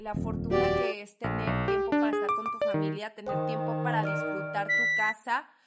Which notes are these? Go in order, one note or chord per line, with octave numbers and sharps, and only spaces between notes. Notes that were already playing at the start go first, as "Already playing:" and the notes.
D#1 F2
F#4 G4 D5
A#1
B1
G4
D4
G#4
D6
D6
D5
D#3
D#3 C5 G5 D#6
D5 F6 D7
B6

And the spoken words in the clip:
la fortuna que es tener tiempo para estar con tu familia, tener tiempo para disfrutar tu casa,